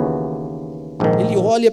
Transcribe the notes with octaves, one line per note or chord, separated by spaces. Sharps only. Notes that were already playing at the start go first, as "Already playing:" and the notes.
Already playing: D#2 C#3 E3 B3 F#4
A#1 G#2 D#3